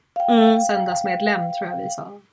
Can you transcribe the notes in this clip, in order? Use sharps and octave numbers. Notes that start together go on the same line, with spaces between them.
F5 G5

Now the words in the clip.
Mm. söndagsmedlem tror jag vi sa.